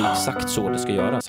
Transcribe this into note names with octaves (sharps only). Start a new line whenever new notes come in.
G2 F#5
B3
B2
B3